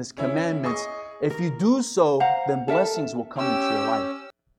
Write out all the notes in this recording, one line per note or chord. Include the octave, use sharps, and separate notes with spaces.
C#4 E4
G#4 D#5 C#6 D#6
A#4
C5 F5 F#5 A#5
A4 A#4 E5 A5
C#4 G4 E6